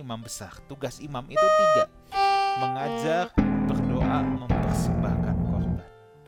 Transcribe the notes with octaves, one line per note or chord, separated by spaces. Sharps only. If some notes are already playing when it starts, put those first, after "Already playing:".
D#5
G4
A#3
D#1 G#3 C4 D4
G1 G#2 C4
E1 A#1 F2